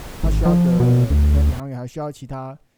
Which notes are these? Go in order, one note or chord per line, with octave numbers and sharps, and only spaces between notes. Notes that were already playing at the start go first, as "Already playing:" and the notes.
G#1
F3
B2
D2